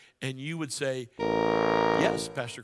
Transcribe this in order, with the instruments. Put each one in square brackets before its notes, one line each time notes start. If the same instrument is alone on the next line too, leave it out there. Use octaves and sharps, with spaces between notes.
[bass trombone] A1 [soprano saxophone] A#4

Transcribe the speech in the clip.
and you would say, Yes, Pastor